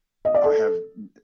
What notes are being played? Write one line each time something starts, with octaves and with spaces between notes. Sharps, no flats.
D#5
D5
A4